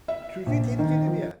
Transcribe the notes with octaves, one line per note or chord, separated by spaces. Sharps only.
E5
A#1
D#3
F3